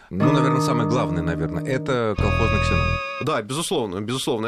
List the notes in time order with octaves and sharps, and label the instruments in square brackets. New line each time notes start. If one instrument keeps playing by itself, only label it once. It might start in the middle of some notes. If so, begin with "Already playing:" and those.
[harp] D#3 D4 D#6
[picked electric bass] E1 [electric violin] C#5 D#6